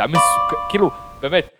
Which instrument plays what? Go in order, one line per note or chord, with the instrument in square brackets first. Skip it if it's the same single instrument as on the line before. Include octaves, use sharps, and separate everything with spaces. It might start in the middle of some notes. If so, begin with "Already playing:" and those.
[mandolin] D5 [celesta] F5 B5 C#6